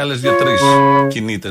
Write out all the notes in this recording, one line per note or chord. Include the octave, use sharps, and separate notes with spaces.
F4 C#5
C#3 B5